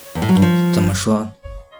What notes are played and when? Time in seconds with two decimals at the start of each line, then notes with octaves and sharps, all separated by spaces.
0.15 E2
0.22 A2
0.29 F#3
0.35 G2
0.42 F3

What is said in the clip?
怎么说，